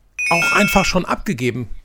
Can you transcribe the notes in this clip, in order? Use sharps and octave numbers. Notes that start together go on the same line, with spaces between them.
D#7
C#7
E7
F6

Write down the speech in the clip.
auch einfach schon abgegeben